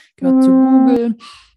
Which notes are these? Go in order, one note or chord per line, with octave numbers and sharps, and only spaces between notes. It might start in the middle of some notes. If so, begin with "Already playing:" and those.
C4